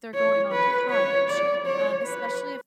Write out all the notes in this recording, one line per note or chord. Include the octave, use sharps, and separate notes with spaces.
C#5
B4
C#5
D5
C#5
B4